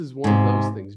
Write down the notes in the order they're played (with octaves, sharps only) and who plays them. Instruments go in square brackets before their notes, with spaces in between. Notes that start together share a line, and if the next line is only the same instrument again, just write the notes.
[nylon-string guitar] G#2 C3